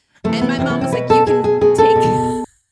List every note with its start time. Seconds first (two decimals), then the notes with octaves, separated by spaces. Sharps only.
0.24 C3 E3 A3
0.42 B3
0.58 C3 E3 C4
0.70 B3
0.81 C4
0.92 B2 B4
1.10 A4
1.27 B2 G#4
1.44 G#4
1.61 B2 G#4
1.78 A4
1.95 B2